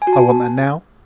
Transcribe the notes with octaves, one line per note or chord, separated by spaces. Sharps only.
G#5
F#4
A5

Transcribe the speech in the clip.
I want that now.